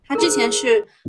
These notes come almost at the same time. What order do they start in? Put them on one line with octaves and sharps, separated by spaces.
A#4 E4 G#4 C5